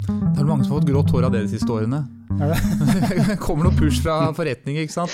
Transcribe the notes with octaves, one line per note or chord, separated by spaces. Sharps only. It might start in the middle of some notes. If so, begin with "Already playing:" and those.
Already playing: G2
G#3
G3
E3
G3
G#3
G3
E3
G2 D#3
E3
E3
G3
A#3
G2
G#3
E2 C#3 G#3
A#3
B3